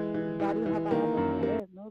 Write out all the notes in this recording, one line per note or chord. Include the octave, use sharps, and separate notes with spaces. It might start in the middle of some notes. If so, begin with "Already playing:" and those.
Already playing: E3 G#3
E3
E3
E3
D#3 A#3
F#2
A#3